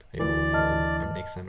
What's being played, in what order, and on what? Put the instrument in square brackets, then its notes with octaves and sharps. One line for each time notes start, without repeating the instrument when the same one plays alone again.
[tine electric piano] D2 E3 [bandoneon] D5
[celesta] D#5 A5 F6